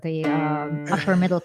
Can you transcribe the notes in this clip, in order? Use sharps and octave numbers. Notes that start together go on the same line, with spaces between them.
D3 D4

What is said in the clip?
the um, upper middle